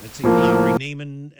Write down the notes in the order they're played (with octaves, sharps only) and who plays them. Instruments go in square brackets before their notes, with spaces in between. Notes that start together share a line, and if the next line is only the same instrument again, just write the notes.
[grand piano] A2 F3 A#3